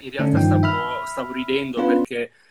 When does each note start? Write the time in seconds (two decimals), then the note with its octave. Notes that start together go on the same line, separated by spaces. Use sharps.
0.19 D3 A3 C#4 D4
0.33 G2 D#3 F3 D#4 G5
0.63 E5 B5 F6
1.77 B3 C#4 D4 F4 B4